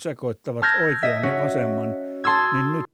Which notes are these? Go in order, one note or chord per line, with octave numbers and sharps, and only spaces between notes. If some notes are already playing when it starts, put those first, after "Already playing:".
A5 E6 F6 G6 G#6 A#6
D#5 E5
C#4 F#4
A5 C6 D#6 E6 G#6